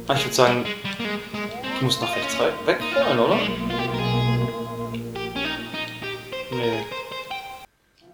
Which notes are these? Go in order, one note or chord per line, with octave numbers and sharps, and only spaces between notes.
G#3
G3
G#3
G3
A#3
G#3
G#3
C4
F4
D#4
C#4
D#4
F4
D#4
G3
G#3
F4
G4
A#4
G#4
G4
C#4
D#4
D#4
G4
C5
A#4
A#4
G#4
C5
C5
G5